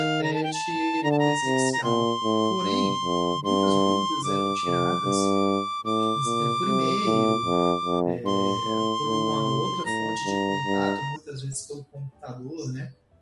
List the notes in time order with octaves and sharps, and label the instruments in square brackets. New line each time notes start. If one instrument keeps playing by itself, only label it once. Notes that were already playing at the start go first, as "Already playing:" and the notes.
Already playing: [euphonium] D#3 [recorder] F5
[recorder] A#5
A5
G5
A5
[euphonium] D3 [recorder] A#5
[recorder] A5
A#5
[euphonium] C3
[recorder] A#5
[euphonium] A#2 [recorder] C6
[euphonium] A2
G2
F2
[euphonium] G2 [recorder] C6
[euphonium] G2 [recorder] D6
[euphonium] F2
G2
[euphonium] A2 [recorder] D6
[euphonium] A#2
C3
A2
F2
F2
[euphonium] G2 [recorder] C6
[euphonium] A2
A2
[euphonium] A2 [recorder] A#5
[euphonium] G2
G2